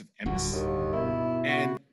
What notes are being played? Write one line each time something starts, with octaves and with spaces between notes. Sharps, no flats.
D1 G2 D3 F#4
D#2
B2 E4
F#4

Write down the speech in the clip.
of emis, and